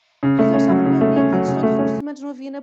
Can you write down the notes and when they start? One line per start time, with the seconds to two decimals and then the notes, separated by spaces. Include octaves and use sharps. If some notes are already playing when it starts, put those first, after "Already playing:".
0.23 C#3
0.39 A3
0.54 C#4
0.69 F#3
0.86 C#3
1.01 A3
1.16 C#4
1.33 F#3
1.48 C#3
1.63 A3
1.79 C#4